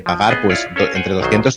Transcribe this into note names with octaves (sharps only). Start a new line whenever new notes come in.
F3
B3 G#4 D#5
E4 F4 C#5 D5
C#4 A4 C#5 F5 G#5
C5 F#5 G#5
B1 D#3 F#3 C5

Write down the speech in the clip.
pagar pues entre 200